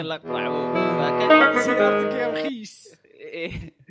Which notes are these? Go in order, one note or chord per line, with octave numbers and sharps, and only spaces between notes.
E2 B2
E4
G#2 D#3 D#4
C#4
B3
B3
G#3
D#3